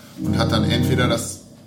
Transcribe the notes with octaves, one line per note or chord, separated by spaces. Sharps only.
F#2 C3 D#3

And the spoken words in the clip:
und hat dann entweder das